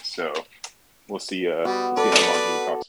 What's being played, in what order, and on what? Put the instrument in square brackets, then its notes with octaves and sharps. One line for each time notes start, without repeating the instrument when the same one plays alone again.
[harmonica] G3 [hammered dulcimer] B3 F#4
[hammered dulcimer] A4 B5 D6 [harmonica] B4 D5